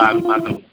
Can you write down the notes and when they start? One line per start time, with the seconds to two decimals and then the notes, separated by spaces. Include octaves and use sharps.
0.01 E4
0.12 F4
0.25 F4
0.36 E4